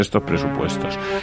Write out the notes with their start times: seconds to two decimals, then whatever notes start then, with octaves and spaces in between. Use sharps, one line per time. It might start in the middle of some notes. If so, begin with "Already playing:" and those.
0.14 C#3
0.51 G3
0.81 G3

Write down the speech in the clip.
estos presupuestos.